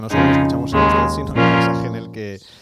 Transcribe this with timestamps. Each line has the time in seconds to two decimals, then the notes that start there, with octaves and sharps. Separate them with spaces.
0.10 F2 C#3 F3 G#3 D#4
0.73 D#2 C#3 G#3
1.35 A#2 F3 C#4 F4 A#4